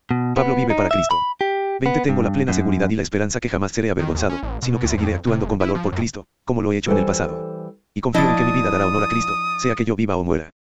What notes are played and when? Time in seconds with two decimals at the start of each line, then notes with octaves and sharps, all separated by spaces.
0.11 B2
0.37 B3
0.70 D#4
0.91 E5
1.11 B5
1.41 G4
1.86 B3
2.09 G2
2.49 F#2
3.99 D#3
4.15 D#2
4.30 C#4
4.43 A1
4.62 B2
4.83 D2
4.98 F2
5.27 C3
5.43 E1
5.61 E4
5.75 F3
5.93 F#2
6.87 E3 G3 A4 B4 C5 G#5
8.14 F3 D4 E4 D#5 D#6 A6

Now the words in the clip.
Pablo vive para Cristo. 20 Tengo la plena seguridad y la esperanza que jamás seré avergonzado, sino que seguiré actuando con valor por Cristo, como lo he hecho en el pasado. Y confío en que mi vida dará honor a Cristo, sea que yo viva o muera.